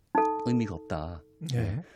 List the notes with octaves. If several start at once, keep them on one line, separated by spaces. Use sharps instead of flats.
D#4 A4